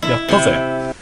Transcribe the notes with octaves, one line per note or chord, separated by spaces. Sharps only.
E4
C3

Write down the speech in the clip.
やったぜ。